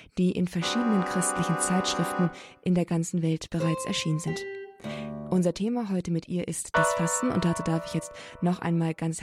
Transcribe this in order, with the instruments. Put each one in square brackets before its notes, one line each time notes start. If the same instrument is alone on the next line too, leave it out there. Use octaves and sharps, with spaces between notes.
[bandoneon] G3 C4 D4 F#4 G#4 B4
[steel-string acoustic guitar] C5
G4
D2
[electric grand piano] B4 D5 E5 A#5 C#6 F#6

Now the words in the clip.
die in verschiedenen christlichen Zeitschriften in der ganzen Welt bereits erschienen sind. Unser Thema heute mit ihr ist das Fasten und dazu darf ich jetzt noch einmal ganz